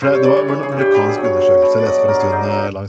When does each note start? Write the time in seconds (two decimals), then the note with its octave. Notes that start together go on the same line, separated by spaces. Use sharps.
0.02 G2 C5
0.14 C#5
0.25 E3 D5
0.37 C#5
0.48 E3 C#5
0.63 G#4
0.72 G2
0.79 G4
0.94 B2 G4
1.09 G#4
1.17 F#3
1.24 C#5
1.40 F#3
1.62 B2
1.80 D5
1.85 F#3 D#5
1.98 D5
2.08 D3 A#4
2.20 G#4
2.32 F#2 D#4